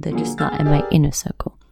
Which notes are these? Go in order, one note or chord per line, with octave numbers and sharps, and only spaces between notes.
A#2 D3 F3 F#3 A#3 G#4
G#4 E6 F6 A6
G4 G#4 A#4 B4 D5 G#5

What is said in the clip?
They're just not in my inner circle